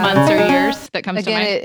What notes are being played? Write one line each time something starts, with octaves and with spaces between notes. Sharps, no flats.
G3
C#3
D#4
G#3
C#4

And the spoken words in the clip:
months or years that comes again, to mind?